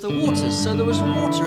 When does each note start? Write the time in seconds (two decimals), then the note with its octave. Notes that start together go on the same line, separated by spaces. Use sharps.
0.10 D3
0.25 G2 D3 D4
0.42 D3
0.58 G2
0.74 D3
0.90 G2 E4
1.02 D3 D4
1.13 E3 E4